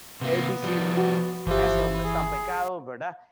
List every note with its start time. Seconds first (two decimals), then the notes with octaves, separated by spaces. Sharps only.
0.21 C3 A#3 B3
0.64 F3 G3
0.97 B3 F#4
1.47 G1 E3 F3 G4 E5
2.04 G#4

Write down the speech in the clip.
es visible, ese hombre está en pecado, ¿verdad?